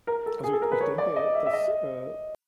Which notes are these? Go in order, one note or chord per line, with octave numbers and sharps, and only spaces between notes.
A#4
A4
G#4
A4
A#4
B4
C#5
D5
D#5
E5
E5
D#5